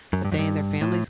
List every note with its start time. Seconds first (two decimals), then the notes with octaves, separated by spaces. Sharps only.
0.13 F#2
0.25 G2
0.32 F#2
0.39 G2
0.81 A2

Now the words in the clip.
that they and their families